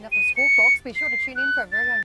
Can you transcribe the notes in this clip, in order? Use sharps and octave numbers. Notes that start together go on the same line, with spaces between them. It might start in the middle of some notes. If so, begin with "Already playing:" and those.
D#7
C#7
C7
F#6
A6